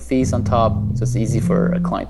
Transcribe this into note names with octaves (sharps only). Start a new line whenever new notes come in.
F1 E2 G#2 C3
B2
A1 G#2 C#3 A#3
F3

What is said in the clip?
fees on top. So it's easy for a client